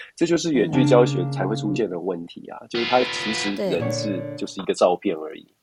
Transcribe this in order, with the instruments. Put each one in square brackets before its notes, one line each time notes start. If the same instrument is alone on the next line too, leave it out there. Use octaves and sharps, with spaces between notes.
[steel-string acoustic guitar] C#3 A#3 D4 F5
[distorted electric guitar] B3 F4
[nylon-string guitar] A#2 D3 C#5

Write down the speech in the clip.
这就是远距教学才会出现的问题啊，就是他其实人是就是一个照片而已。